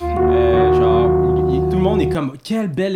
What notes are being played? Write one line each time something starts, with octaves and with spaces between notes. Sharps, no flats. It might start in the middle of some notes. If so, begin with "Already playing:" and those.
Already playing: D#2 F4
D#2 F#4
D#3 F#4
F#3 F4